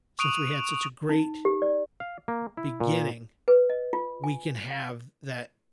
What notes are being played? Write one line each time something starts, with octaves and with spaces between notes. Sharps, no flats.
C#6 D#6 F#6 D7 D#7 F7
D#4
G4
D5
F5
A#3
E4
A#2
B4
D#5
F4
G#5
F5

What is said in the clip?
since we had such a great beginning, we can have that